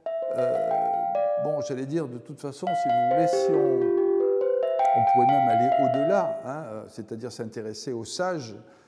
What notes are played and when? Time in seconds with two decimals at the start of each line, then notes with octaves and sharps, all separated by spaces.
0.06 E5
0.22 C5
0.38 E5
0.55 F5
0.71 G5
0.94 F5
1.15 D5
2.67 F5
2.90 F5
3.11 C5
3.33 G4
3.54 F4
3.65 G4
3.82 F4
3.98 G4
4.20 B4
4.41 C5
4.63 E5
4.79 G5
4.85 F5
5.07 G5
5.29 F5
5.50 F5
5.72 E5
5.94 E5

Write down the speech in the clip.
euh, bon, j'allais dire, de toute façon, si vous voulez, si on, on pourrait même aller au-delà, hein, euh, c'est-à-dire s'intéresser aux sages,